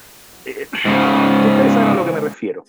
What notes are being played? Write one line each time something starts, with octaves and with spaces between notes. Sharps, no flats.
G#2 C#3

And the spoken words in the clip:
eh, ustedes saben a lo que me refiero.